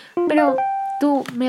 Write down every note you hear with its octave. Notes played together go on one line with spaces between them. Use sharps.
F4
D#4
F5
C5
G5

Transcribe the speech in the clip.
Pero tú me